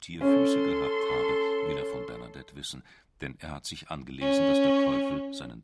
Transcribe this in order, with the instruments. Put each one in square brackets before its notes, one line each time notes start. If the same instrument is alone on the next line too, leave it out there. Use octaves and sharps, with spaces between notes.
[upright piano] C#4 [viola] A4 C6
[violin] C#4